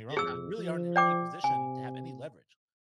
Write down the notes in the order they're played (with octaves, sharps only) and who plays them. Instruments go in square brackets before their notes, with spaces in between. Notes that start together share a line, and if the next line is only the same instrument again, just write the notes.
[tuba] F2 [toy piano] G#4 E6
[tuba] F3
[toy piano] D5 G5 D6
[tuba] C3 [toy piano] G#5